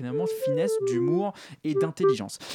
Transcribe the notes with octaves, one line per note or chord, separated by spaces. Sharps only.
A4
C5
B4
A4
G4
F4
G4
G4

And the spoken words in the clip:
énormément de finesse, d'humour et d'intelligence.